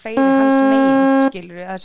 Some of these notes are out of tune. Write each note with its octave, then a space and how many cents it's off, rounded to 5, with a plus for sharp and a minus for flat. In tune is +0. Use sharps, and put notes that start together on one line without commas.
C#4 -45